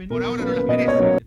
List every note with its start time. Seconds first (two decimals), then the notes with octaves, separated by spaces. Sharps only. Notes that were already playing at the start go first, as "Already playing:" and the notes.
0.10 B2 A#4
0.39 F#3 A#3 C#4 B4
0.68 B2 D#5
0.88 C#5
0.98 F#3 A#3 C#4